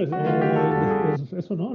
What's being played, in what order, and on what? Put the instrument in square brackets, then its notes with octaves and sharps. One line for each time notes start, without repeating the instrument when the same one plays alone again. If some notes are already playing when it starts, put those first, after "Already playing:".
[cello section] D3 F#3 A3 [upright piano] F#4
[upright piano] F4
G4
A4
[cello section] F2 D3 G3 [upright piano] A4
[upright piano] G#4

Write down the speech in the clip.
Es, o es, eso, ¿no?